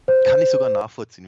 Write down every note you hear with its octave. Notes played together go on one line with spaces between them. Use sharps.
C5
C5